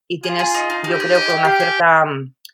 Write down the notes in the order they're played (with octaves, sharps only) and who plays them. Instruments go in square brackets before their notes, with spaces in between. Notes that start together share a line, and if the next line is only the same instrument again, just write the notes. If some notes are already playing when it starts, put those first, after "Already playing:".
[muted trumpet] F4 [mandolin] G#4
[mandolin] G#4
D#4
D#4
[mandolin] D#4 [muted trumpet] G4
[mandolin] G#4
D#5
G5
[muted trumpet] G4 [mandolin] F5
[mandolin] G#5